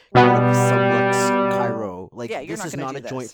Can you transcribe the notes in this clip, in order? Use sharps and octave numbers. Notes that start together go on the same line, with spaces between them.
B2 G3 B3